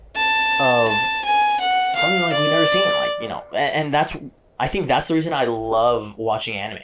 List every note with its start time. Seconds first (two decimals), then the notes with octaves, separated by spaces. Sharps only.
0.16 A5
0.88 A5
1.25 G#5
1.60 F#5
1.96 F5
2.33 D5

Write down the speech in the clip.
of something like we've never seen. Like you know, and, and that's I think that's the reason I love watching anime.